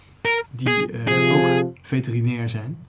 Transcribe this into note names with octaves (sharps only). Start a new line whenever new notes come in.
A#4
G#4
C3 F3 G#4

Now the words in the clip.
die eh, ook veterinair zijn.